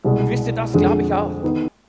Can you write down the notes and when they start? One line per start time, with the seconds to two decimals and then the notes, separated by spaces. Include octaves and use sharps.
0.05 C2 B2 G#3
0.74 F2 D3 G#3
1.43 D#3 B3